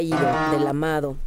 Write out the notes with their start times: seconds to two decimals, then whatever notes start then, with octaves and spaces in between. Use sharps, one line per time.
0.12 B2
0.17 E3
0.22 G2
0.27 A#2
0.33 D#3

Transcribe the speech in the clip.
ido, del amado,